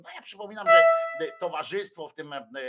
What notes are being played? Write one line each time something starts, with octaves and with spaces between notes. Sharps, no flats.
E5